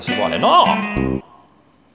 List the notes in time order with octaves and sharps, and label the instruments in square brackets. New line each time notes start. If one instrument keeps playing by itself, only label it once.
[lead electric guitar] B3 D5
G3 A3
G#3
[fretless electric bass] C2